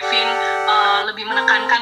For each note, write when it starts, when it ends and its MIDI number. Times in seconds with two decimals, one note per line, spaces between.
0.01 1.01 67
0.01 1.01 69
0.01 1.01 74
0.01 1.01 78
1.30 1.73 60
1.30 1.73 70
1.30 1.73 82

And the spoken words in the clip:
Evin uh, lebih menekankan